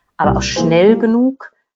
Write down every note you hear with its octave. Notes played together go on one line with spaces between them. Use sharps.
C2 A#2 G3
E3 A#3 E4 G#4 C5
G3 A#3 F4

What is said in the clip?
aber auch schnell genug,